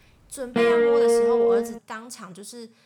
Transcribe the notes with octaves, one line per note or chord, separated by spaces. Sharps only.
A#3